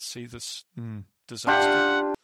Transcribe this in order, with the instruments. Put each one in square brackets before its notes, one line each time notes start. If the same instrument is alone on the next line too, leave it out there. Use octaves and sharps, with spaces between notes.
[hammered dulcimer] D4 F4 G4 [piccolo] F#5